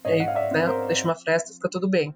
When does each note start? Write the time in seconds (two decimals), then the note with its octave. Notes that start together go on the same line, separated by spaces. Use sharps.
0.05 G#2 C#5 D#5
0.20 F#5
0.28 F5
0.35 D5 E5
0.51 C4
0.67 A#4 C5